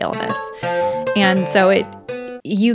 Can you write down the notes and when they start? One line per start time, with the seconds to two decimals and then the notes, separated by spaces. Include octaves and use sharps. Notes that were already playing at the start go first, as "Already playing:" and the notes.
0.13 A3
0.29 C#5
0.63 F3
0.81 G2
0.93 D#2
1.07 C5
1.23 C#4
1.36 D3
1.59 F4
1.76 G2
2.09 B3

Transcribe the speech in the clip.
illness. And so it you